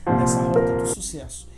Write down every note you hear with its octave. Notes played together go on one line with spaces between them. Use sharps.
C2 A#2 F3 C5
A#4